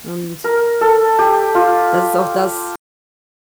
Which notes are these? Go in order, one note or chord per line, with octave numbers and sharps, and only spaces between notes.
A#4
A4
G4
F4